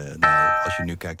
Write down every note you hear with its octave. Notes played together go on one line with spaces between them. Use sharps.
D#5 G5 A5 E6